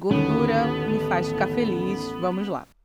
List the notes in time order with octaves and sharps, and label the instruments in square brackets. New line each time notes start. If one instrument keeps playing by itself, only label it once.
[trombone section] A1 A4 [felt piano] D#2 [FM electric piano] D3 C#4 [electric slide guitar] B3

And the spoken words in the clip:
Gordura me faz ficar feliz. Vamos lá.